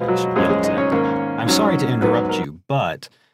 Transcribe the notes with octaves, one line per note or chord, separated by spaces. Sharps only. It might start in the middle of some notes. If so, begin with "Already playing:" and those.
Already playing: B2 F3 G#3 B3 F4
F#3 F#4
F#2 F3 G#3 C#4 G#4
G#3 G#4
D#4 D#5
C#4 C#5
G#2 D#3 A#3 C#4
G#2 F#3 C#4
G#2 F#3 B3 B4
A#4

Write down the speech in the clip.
用这样的。I'm sorry to interrupt you, but